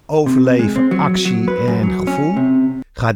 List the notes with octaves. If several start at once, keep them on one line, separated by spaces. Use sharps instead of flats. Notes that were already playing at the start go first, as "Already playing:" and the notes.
C3
G#3
C4
F#3
F#3
B4
F#2
F#3
C#4
C3